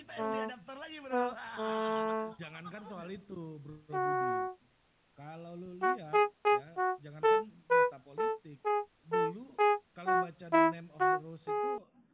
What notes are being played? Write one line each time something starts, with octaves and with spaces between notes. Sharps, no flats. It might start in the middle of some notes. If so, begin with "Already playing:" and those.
A3
B3
A3
F#4
F#4
G#4
G#4
F#4
A4
B4
A4
G#4
A4
G#4
F#4
E4
F#4
G#4